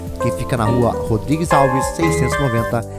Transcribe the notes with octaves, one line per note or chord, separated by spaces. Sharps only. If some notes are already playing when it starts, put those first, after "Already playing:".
C5
G3 C#4 D5 A#5
B4
C5 C#5 G#5 A5 C6
D#2 E3 G#4 C6 B6 C7
D5 C6 G6 A6